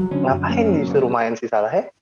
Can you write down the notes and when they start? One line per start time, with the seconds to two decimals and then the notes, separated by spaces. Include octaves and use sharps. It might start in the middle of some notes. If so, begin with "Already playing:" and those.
Already playing: F#3
0.11 D3 C#4
0.30 F#2
0.49 A#3 C#4
0.69 F#3
0.87 C#3